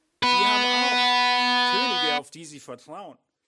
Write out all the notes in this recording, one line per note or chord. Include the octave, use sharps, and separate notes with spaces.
B3 B4